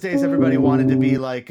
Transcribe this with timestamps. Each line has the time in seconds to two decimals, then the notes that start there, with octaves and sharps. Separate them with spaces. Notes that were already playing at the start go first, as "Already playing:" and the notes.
0.13 C#4
0.38 C3
0.63 C3
0.87 C3